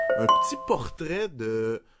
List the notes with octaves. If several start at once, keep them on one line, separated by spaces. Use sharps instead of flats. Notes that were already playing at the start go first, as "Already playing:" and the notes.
Already playing: E5
C5
C6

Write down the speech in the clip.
un petit portrait de,